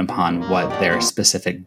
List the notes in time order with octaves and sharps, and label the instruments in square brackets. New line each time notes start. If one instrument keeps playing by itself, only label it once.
[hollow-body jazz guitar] B2
B1
[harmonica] A#3
[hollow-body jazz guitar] F2 [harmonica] D#4 C#5
[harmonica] D4 D5 G5 [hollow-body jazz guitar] G4 F#5
[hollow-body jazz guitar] E2 A#3 B3 [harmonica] F4